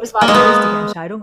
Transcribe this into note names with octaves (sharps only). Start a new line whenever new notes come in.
A#3
G#3
B3